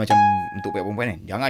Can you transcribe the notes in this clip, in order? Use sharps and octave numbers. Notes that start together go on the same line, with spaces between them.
G#5